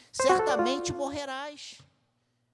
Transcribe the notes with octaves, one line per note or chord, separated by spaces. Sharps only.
C5
F#4
A4
D5
F4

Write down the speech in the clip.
certamente morrerás.